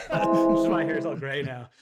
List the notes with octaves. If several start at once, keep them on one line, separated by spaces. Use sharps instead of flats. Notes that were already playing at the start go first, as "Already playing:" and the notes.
C3 E3 G#3